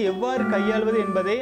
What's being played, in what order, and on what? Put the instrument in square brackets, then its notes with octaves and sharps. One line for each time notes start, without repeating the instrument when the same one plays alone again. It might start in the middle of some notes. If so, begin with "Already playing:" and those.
[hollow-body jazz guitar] F#4
[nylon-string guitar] G#3 A3 [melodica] G4 F5
[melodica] D5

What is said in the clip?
எவ்வாறு கையாள்வது என்பதை